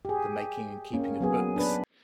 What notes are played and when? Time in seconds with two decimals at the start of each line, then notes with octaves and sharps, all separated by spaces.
0.05 G4 G#4
0.93 A#3 C#4
1.21 F#3 B3 G#4
1.56 D4 B4